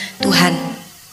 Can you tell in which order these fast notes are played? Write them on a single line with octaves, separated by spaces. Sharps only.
C4 C#4 E3 A#3